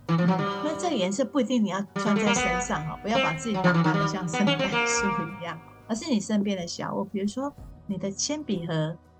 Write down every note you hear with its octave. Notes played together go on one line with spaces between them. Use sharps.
E3
F3
F#3
G3
G3
G3
A3
A#3
B3
C4
F#3
F3
E3
D#3
G3
B3
C#4
C4
A#3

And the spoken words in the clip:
嗯，那这个颜色不一定你要穿在身上哈，不要把自己打扮得像圣诞树一样，而是你身边的小物，比如说你的铅笔盒